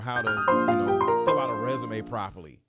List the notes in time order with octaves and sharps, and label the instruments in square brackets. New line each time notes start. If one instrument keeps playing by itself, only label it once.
[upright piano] G6
F6
D#6
A#1 A#2 F3 C5 C6
F4 F5
G4 G5
C6
A#4 A#5
C5 C6